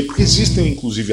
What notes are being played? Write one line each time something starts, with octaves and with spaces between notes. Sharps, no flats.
B1 A2 E3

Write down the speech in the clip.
Porque existem, inclusive,